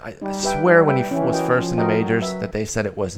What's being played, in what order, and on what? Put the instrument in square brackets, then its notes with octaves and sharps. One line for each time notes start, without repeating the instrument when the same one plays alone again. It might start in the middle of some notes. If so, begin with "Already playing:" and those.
[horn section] G3 [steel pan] D#4
[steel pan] G4 B4 E5 G5
[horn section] G3 [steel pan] D#4
[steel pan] G4 B4 E5 G5
[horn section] E3 [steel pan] C#4
[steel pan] F#4 A#4 D#5 G5
[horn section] F3 [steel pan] C#4
[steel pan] F#4 A#4 D#5 G5
[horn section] F#3 [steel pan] F#4
[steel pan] B4 E5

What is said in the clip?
I, swear when he f- was first in the majors that they said it was